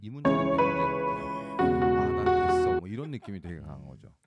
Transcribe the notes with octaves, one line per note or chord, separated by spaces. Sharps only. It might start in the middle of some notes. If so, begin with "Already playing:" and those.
C#2 C#3 E3 C#5
B4
E1 E2 C#3 F#4
F#4
F#4
F#4